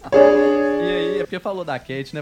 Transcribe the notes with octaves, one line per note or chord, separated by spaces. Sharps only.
D4 G#4 C#5